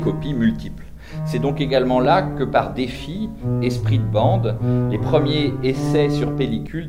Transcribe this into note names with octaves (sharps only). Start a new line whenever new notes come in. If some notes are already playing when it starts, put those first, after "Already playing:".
Already playing: D#3
D#3
D3
C#3
B2
A2
A#2
B2
C3
D3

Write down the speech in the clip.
copies multiples. C'est donc également là que par défi, esprit de bande, les premiers essais sur pellicule